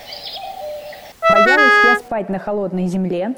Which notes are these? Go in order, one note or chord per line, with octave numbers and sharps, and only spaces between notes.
E5
E5
F#4
G#4